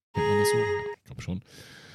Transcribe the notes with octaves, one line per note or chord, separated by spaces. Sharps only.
G#4 A#5